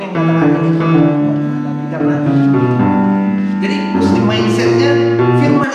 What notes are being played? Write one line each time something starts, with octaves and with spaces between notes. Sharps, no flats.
E3
D3
E3
E3
D3
D3
C#3
B2
G2
F#2
G2
A#2
A#2
A#2
B2
D3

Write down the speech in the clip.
yang datang hari ini orang agak kuat menghadapi karena orang makan. Jadi mesti mindsetnya firman